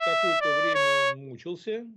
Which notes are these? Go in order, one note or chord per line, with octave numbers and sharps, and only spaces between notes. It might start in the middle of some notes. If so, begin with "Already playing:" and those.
Already playing: E5
D5
C#5